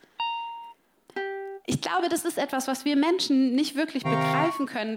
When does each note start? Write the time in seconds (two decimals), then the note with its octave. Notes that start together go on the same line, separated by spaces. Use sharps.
0.20 A#5
1.16 G4
4.05 C3 D#3 F5 G5 A#5 C#6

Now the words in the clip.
Ich glaube, das ist etwas, was wir Menschen nicht wirklich begreifen können.